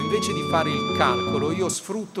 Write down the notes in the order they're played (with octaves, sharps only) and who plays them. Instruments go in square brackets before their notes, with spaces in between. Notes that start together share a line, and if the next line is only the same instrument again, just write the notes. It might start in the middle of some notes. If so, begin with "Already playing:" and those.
Already playing: [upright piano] G1 D3 A3 [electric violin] C#6
[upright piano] F#2
[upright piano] D3 [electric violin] D6
[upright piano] G1
A3
F#2
F#3
A1
A1